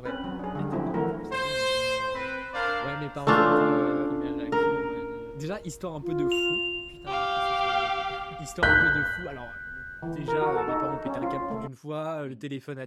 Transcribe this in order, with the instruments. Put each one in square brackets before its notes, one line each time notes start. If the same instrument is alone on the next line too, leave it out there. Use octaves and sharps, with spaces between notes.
[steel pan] C4 C#4 B4
F#3
D4 G#4
D3 G3
F3 F#3 C4 E4 F4
E3 A3 F#4 A#4
[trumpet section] C5
C4 B4
D4 A#4 C5 D5 F5
[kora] A3 C#4 D4 F4
A#4
[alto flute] F4
[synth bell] F7
[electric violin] G4 F5
[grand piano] F#6 G6 B6
[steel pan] E3
A#4
F#4
A4
D#4
C#4
F4
A3